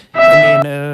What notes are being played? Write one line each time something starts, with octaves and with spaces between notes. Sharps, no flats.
E5